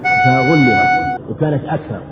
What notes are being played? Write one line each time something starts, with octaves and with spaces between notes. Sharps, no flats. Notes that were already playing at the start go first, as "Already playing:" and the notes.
F#5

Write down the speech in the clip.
فغلظت وكانت أكثر.